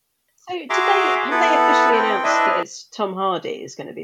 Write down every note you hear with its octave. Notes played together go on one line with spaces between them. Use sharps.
F#4 G#4 E5 A#5 C6 D6
B3 E4 A4 B4
C4 G5
D4 E4 B4 D#5 E5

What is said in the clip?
So did they have they officially announced that it's Tom Hardy is going to be